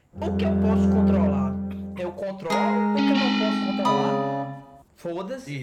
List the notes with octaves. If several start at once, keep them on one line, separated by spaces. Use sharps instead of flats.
F2 G3
G#3 G#4 A#4
C#4
C4 G#5
C#3 D5 B5 D#6